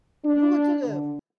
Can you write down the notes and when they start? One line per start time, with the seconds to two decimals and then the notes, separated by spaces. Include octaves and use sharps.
0.25 D4
0.85 D3